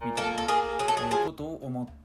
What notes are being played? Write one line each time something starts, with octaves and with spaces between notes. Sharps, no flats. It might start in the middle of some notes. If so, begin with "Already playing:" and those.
Already playing: A#2
A#3 A4
A4
A#3 G#4
F#3 G#4
A4
G#4
F3 G#4